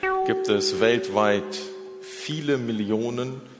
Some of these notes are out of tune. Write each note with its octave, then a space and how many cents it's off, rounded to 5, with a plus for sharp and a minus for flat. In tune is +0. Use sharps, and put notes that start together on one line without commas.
F#4 +45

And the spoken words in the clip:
gibt es weltweit viele Millionen